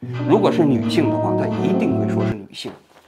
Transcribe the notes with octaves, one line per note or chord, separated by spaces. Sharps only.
B2
D4
A#3
A#3
A2
D#4
D#4
F#3
A3
F#3
C4
A2
F#3